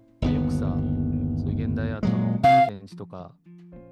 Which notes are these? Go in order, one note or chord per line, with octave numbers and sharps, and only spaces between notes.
G1 D#2 B3
A#2 F#3 G#3
C3 F5